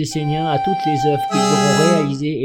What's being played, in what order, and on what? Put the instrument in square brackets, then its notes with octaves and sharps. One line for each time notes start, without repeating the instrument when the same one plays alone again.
[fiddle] G5
[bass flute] G3 [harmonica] G#4 E5 G#5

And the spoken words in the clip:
Esséniens à toutes les œuvres qu'ils auront réalisées